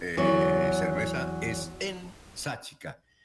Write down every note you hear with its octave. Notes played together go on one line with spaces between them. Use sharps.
E2 F#3 F#4